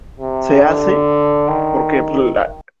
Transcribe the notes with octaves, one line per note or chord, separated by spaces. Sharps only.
C3
D3
D#3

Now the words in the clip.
se hace porque pues,